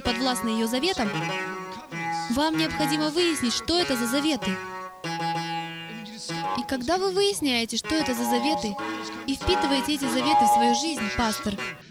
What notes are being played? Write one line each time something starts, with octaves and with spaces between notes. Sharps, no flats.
F#3
B2
C#3
D#3
E3
F#3
E3
D#3
E3
D#3
B2
C#3
F#3
E3
E3
E3
E3
F#2
G#3
F#3
A#2
G#2
F#2
G#2
A#2
B2
B2